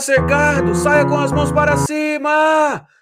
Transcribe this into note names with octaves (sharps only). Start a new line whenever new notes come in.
E2
F3
C#3
E2
C#3